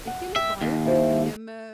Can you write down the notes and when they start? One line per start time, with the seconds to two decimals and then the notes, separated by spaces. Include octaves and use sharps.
0.07 F#5
0.36 E5 G5
0.61 D#2
0.86 E4 C5